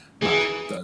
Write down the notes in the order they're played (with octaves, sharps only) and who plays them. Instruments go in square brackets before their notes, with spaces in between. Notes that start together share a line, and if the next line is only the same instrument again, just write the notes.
[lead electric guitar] E3 [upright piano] G#4